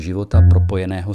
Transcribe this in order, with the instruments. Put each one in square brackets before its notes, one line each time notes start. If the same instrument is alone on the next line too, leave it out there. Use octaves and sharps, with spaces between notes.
[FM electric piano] F2